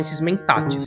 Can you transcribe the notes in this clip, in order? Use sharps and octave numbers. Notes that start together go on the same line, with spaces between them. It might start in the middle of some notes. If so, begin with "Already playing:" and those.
Already playing: D#3
D#3
C#3